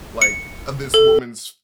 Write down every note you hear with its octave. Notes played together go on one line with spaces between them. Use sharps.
C#7
A4